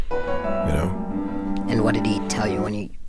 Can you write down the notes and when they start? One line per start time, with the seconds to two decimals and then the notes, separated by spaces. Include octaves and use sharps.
0.11 E2 B4
0.27 E2 C#5
0.44 G3 E5
0.61 F#2
0.77 F#2
0.94 G3
1.11 G2
1.28 G2
1.45 G3
1.61 G2
1.78 G2
1.95 G3
2.11 A3
2.28 E2
2.44 F#3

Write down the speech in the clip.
You know? And what did he tell you when you